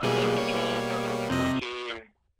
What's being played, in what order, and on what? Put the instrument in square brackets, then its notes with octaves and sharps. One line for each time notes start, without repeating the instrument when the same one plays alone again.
[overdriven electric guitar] B1 G#4 [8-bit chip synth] B2 G3 A#3
[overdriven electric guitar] C#5
[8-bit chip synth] F2 D#5 [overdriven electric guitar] C3